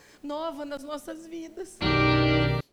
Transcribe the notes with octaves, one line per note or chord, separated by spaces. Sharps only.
B1 F#2 D#3 D4 G4 A#4